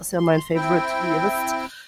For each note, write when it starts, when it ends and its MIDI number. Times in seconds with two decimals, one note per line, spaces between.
0.18 0.48 84
0.55 1.65 60
0.55 1.65 64
0.55 1.65 79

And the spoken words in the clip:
Das ist ja mein Favorite, wie ihr wisst.